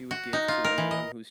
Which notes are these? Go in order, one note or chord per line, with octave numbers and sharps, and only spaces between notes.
F#4
D#4
F4
A#4
E3
D#5